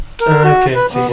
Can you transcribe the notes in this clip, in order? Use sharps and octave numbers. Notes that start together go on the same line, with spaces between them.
A#4
F#4
B4
B3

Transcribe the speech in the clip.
Ah, ok, sí, sí.